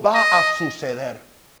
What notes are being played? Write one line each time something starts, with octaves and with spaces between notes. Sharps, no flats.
D#5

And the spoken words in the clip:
va a suceder.